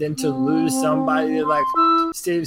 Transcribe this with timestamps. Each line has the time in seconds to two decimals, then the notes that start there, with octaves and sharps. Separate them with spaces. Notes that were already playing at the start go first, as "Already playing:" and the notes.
0.16 C4
1.44 C6
1.76 E4 E6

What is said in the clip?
then to lose somebody like Steve